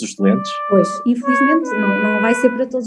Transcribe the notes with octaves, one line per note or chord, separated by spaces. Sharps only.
D5
C#5
B4